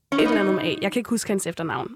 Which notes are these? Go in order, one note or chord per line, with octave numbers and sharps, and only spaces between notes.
C#4
D#4
B3
D#4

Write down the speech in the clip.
et eller andet med A. Jeg kan ikke huske hans efternavn.